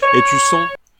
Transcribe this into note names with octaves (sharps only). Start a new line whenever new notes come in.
C#5